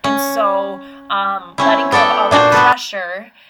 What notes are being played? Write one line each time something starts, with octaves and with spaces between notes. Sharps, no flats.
C#4
C4 C#4 E4
B3 A4 D5 F#5 G5
A#2 D4 F#4 C5
B3 F#4 A4 B4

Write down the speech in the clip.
And so um, letting go of all that pressure